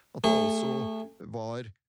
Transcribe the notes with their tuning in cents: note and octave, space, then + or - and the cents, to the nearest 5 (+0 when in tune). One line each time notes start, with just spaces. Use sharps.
A3 +5 G#4 -35